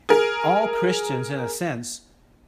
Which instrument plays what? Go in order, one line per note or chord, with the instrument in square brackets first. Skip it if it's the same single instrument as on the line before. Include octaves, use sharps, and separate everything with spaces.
[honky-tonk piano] G#4 A#4